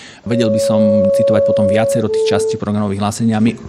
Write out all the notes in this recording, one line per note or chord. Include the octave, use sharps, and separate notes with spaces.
C#5
A4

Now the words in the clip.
Vedel by som citovať potom viacero tých častí programových hláseniami.